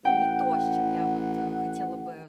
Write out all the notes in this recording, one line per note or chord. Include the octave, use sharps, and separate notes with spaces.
A1 F#5 G5